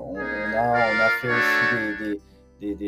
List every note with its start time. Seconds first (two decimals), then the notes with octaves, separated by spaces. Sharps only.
0.16 A#3 D#4 G#4
0.72 F4 A#4 D5 F5
1.28 A3 D4 F#4 A4 C#5